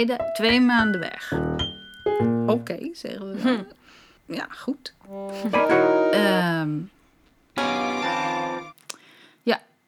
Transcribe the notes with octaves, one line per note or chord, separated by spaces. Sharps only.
E5
B6
F#6
D#1
G7
G#4
A#2
G3
D#4 A#4 D5 G#5 B5
E4 F#4 C#5
B2 D#3 B3 C#4 F4 G4 B4 D6
F3 C4 B4 A5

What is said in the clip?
twee, maanden weg. Oké, zeggen we dan. Ja, goed. Ehm, ja,